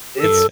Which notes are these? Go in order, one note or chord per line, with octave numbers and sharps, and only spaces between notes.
G4
A4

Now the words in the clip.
It's Yeah.